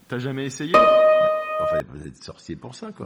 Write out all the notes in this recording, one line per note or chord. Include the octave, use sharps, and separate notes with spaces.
D#5